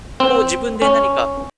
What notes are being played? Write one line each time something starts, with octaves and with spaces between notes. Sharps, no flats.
C4
C#4